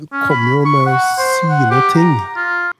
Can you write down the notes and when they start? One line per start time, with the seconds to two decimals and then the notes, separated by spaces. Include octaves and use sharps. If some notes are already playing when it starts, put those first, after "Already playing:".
0.13 C#4
0.29 B5
0.65 C#6
0.87 F#5
1.18 C5
1.50 F#5
1.71 G4
1.97 A#5
2.36 F4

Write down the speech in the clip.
kom jo med sine ting.